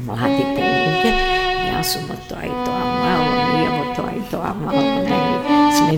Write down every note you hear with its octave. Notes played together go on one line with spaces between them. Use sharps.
C#4
F#4
B3
C#4
B3
D4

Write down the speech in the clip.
младите луѓе. И јас сум од тоа и тоа мало, ние во тоа и тоа мало, нели, сме